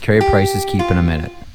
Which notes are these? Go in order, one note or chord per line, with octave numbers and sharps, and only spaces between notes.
G4
F4